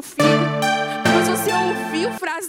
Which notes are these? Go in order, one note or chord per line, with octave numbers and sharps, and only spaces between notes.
D3 A3 D5
G5
A2 F3 A3 G5
A5